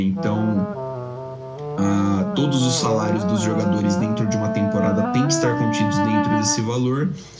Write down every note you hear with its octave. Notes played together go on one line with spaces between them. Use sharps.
E3
F3
G#3
C3
B2
C3
C3
D3
E3
F3
G#3
F3
E3
D3
F3
G#3
F3
E3
F3
F3
G#3
A3
B3
E4
D4